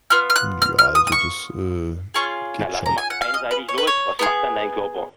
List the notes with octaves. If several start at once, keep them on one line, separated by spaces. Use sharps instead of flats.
B3 F4 F6
F6
F#6
F6
F6
D#6
D#6
C#6
C#4 F4 G#4 C#6
A#5
G#5
F#5
F5
D#5
B4
C#5
B4
C#5
B3 D#4 G#4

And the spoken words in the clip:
Ja, also das äh, Na, geht lass schon. mal einseitig los. Was macht dann dein Körper?